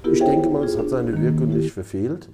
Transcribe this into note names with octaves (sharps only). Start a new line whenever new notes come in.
B3 E4 F4 G4 G#4 A#4
E4 G#4 C5 C#5 E5 G5
F4 G#4
D4
D#3 A#3
E4 G4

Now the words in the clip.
Ich denke mal, es hat seine Wirkung nicht verfehlt.